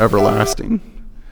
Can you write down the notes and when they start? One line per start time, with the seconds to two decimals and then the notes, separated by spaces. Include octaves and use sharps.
0.18 G4 E5 F#5